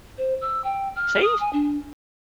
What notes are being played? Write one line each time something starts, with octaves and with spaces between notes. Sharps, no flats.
C5
E6
G5
F6
D#6
G#5
D4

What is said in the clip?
¿6?